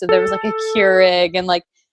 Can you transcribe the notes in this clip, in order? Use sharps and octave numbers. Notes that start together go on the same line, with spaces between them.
A4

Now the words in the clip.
So there was like a Keurig and like